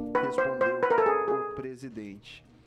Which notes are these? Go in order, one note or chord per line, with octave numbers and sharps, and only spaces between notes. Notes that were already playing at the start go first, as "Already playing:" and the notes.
Already playing: A#3 D4
B4
C5
C5
B4
A#4
A4
G#4
G#4